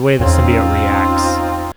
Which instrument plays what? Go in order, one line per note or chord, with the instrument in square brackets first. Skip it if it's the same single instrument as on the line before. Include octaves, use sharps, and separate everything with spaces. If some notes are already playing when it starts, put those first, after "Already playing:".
[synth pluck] E2 C#4 [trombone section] C4 D#4 F4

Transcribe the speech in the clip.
way the symbiote reacts